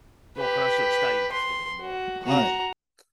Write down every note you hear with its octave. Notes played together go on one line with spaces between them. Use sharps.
G4 B4
C6
F#4
F#4 A#5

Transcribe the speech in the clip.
の話をしたいんですけれども。はい。